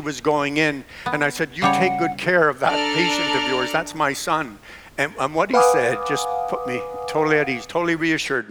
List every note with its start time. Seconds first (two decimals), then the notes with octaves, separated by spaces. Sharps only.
1.06 B3
1.62 C#3 G3 C#5 F#5
2.67 D4 A4 D5 A#5 F6
5.54 B4 F5 F#5 G#5 D6 D#6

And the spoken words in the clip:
was going in. And I said, You take good care of that patient of yours. That's my son. And, and what he said just put me totally at ease, totally reassured